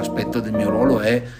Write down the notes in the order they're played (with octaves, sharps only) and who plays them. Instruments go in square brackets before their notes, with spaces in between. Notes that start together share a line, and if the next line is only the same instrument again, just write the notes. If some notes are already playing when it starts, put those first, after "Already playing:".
Already playing: [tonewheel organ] F3 A#3 D#4 [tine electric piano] D5
[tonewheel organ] F#3 A#3 D#4 [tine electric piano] D5
[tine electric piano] C#5
D5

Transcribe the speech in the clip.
aspetto del mio ruolo è